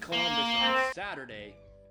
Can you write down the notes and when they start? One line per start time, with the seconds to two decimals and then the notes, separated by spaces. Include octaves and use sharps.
0.12 A#3
0.61 C4